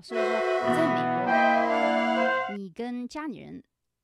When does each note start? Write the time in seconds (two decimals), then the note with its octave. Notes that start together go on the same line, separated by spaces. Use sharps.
0.11 F#4 A4 B4 C5 E5
0.61 B2 E3 B3
1.27 A#3 E4 C5 D#5 E5 G5
1.68 D4 F5 F#5
2.17 C5